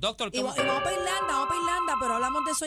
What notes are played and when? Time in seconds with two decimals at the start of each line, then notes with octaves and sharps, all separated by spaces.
0.58 G4 C#5 D5
1.10 C6 E6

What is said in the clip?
Doctor, Y, ¿cómo- va- y vamos para Irlanda, vamos para Irlanda, pero hablamos de eso